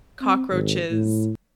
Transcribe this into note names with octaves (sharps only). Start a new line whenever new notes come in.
C4
G#1
A2